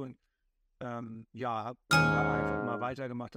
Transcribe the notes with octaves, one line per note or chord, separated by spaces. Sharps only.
D#2 G#2 C#4 C#5 G#5 D#6 F6